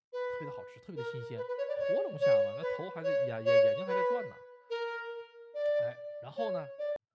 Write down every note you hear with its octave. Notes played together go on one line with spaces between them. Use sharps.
B4
A#4
B4
B4
C#5
D5
C#5
C#5
B4
C#5
C#5
B4
A#4
D5
C#5
D5